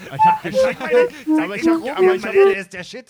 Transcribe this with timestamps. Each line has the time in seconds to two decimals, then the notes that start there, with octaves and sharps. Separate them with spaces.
0.19 A5
0.55 C5
0.91 B4
1.27 D#4
1.62 E4
1.98 F#4
2.34 G4